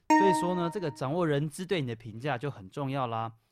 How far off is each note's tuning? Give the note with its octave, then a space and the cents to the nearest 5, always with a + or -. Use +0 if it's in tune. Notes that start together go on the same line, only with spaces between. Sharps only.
D#4 +0 A#5 -10